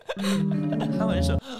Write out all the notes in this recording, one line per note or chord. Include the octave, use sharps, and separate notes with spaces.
G3
D#3
C#3 D4
A3
F#3
E2